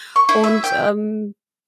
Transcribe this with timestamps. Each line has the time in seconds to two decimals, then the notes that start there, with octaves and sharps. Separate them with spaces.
0.16 C#6
0.29 E4
0.44 E5
0.64 G5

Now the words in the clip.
Und ähm,